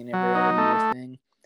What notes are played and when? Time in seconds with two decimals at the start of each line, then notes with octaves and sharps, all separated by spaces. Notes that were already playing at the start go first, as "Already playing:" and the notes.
0.13 F#3
0.35 D#4
0.58 A3